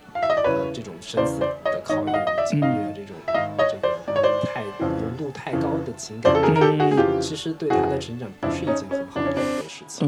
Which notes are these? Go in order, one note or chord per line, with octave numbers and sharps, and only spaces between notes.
F5
E5
D#5
D5
E2 C#3 E3 B4 C#5
E2 C#3 E3 C5 D5
C5 D5
C#5 D#5
G#2 D#3 C#5 D#5
F#5
D#5 F5
D#5
D5 E5
G#2 D#3 D#5 F5
E5
G#2 D#3 D#5 F5
C#5 D#5
C5 D5
G#2 D#3 D5
C#5
C5 D5
F2 C#3 E3
F2 C#3 E3
F2 C#3 E3 C5 D5
A4
G#4 A#4
A#4
G4 A4
F#4 G#4
G#4
F2 C#3 E3 F4 G4
F2 C#3 E3 F#4 G#4
F2 C#3 E3 D4 E4
C#4 D#4
C#4
F2 C#3 E3 D4
C#4
C4 D4